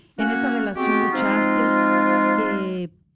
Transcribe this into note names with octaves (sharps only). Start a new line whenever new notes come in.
A#3 C#4 F#4
G#3 B3 C4 F#4 G4
F3 G#3 C4 D#4 F4